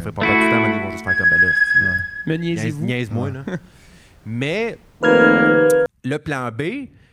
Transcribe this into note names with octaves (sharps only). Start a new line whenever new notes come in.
A3 E4 F#4
G#6
F1 D#3 A#3 B4 F6 G#6